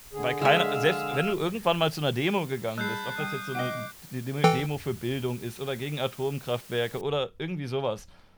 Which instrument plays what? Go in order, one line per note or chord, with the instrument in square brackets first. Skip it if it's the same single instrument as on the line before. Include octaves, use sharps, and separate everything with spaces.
[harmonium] D3 G#4
[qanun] G#3 E5 [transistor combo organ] F5 E6
[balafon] G3 G#4 [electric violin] A5 B5 [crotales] F#6 G6 C7
[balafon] G3 G5 [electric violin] D#6
[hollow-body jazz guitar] C2 D#5 [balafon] F#5 G5 [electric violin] D6
[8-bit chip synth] E3 A4 G5